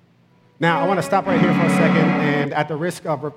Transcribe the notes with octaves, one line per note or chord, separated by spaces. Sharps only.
C#4
D3 D#3 F#3 A3 B3 C#4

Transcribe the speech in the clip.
Now, I want to stop right here for a second, and at the risk of